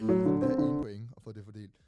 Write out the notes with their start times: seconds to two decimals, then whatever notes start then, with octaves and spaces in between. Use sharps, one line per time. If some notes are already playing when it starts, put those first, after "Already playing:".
Already playing: A2
0.09 F#3
0.25 D3
0.42 C4
0.58 D3